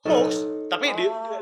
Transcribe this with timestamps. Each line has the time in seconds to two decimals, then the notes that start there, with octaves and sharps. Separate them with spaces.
0.05 D#4 A4 C#5 D#5